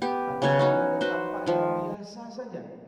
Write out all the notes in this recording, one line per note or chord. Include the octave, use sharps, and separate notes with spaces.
B3 G4
C#3 F#3 B3 C#5
C#4 D#4 F#4
F#4 B4 C5
D#3 F3